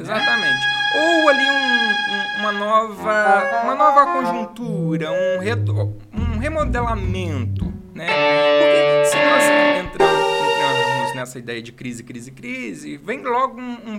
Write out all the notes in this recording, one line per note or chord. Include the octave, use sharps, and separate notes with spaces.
G#5 G#6
F2
F#6
G3
C#5
A#3
G#3
C#4
F4
F3
E3
C#5
G#2
E1 E2
A#1 B3
A1 D#2
G2
F#3
A4 D5
D4 C#5
G4 A#4 C#5 A5 A#5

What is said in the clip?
Exatamente. Né? Ou ali um, um, uma, nova, uma nova conjuntura, um, um remodelamento né? Porque se nós entramos, entrarmos nessa ideia de crise, crise, crise, vem logo um, um